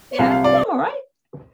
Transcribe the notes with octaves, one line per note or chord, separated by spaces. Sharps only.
C2 C3 G3 F5
F5
D5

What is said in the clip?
Yeah. Yeah, I'm all right.